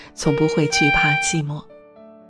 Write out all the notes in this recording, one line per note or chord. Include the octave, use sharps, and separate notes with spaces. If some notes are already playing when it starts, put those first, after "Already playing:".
A#4
G5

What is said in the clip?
从不会惧怕寂寞。